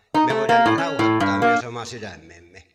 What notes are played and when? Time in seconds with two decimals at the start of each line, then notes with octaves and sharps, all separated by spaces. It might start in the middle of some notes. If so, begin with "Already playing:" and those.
0.14 D#4
0.30 A3
0.49 A#3
0.66 A2
0.78 C#4
0.99 A2
1.20 G2
1.42 A#3